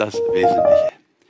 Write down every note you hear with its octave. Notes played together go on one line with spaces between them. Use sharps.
A#4
A#4
F5
D#5
D5
D#5